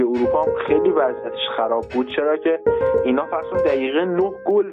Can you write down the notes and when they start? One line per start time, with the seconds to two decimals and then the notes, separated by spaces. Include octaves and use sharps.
0.24 C5
0.47 A#4
0.68 G#4
2.66 A#4
2.81 C5
2.94 A#4
3.54 C5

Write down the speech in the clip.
اروپا هم خیلی وضعیتش خراب بود. چرا که اینا فرسون دقیقه نه گل